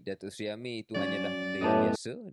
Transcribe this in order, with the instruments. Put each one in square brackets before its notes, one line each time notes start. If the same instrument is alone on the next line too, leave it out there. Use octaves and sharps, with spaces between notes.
[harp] F#3 C#4 [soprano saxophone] D5
[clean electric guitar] F#2 B3 A5 [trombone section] A2 [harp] G4 D#5